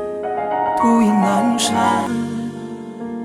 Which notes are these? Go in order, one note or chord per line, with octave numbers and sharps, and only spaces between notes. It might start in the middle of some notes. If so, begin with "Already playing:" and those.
D#5 F#5
F5 G#5
F#5 A#5
F#5 A#5
A#5 C#6
F#5 A#5
F5 G#5
C#5 F5
F5 G#5
F#5 A#5
G#5 B5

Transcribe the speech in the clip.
孤影阑珊。